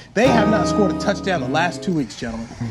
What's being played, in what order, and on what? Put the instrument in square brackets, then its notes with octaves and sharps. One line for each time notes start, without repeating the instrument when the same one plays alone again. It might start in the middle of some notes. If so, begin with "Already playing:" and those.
[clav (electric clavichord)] D#2 E3 F#3 [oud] C#3 D#4 G4 [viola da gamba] D#5
[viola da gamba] C3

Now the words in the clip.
They have not scored a touchdown the last two weeks, gentlemen.